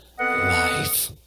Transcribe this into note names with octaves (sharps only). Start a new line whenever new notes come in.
B3 C4 A4 D#5 F#5